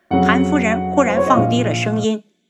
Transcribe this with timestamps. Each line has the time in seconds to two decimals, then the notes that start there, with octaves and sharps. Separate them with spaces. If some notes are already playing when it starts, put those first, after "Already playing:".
0.11 F2 C#3 F#3 F#5
1.06 C5
1.17 C#5
1.27 D#5
1.35 A#1 A#2 F3 F5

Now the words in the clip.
韩夫人忽然放低了声音